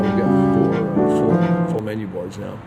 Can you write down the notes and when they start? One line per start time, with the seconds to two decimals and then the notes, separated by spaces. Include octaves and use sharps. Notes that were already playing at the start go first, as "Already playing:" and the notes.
Already playing: F#2 G3
0.26 C#3 F#3
0.60 E3
0.95 A3 D4 F#4
1.29 E3 F3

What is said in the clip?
we've got four uh, full full menu boards now.